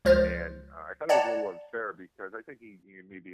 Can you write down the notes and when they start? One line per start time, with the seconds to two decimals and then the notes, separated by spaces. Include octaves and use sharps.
0.05 C#2 F3 C5 F6 A6
1.09 C#5 D5 F#5 A5 A#5